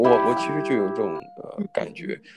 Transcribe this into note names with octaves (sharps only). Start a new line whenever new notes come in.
E4 G4